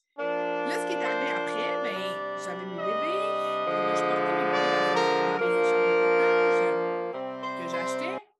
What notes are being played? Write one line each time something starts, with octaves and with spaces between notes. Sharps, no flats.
F3 A#3 D4
C5
D5
C3 G3 D4
D#5
D3 F3 G#3
D5
A#4
F3 A#3 D4 A#4
C3 G3 C4
C5
C5